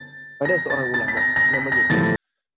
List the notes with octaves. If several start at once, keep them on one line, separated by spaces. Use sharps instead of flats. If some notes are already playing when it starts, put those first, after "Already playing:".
Already playing: A6
A#6
A6
A6
B6
A#6
A#6
B6
A#6
A1 A2 F3 A3 A6